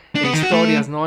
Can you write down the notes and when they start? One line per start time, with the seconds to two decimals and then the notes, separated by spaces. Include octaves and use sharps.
0.15 D4
0.24 B3
0.33 D#3
0.43 F#4
0.52 A3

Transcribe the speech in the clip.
e historias, ¿no?